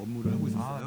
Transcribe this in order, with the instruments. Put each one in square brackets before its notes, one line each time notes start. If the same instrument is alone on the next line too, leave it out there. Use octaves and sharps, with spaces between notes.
[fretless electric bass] G#2 F#3 G3 A3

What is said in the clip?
업무를 하고 있었어요.